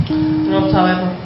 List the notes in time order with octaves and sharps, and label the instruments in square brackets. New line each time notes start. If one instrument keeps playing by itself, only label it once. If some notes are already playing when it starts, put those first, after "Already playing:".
[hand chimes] D#4